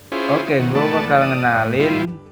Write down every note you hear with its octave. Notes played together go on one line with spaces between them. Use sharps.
C#4 E4 F4 G#4 C5
B2 D#3 F#4
E3 A3 B3 D5 A5
D5 D#6
A2
G3 E4 F4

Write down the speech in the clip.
Oke, gue bakal ngenalin